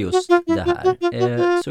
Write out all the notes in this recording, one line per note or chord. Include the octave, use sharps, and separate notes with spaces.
F#4
F4
E4
F4
F#4
F4
F#4
F4